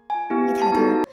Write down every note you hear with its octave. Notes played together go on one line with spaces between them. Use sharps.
G#5
B3 E4 G4
A5
B3 D#4 F#4 A4 A#5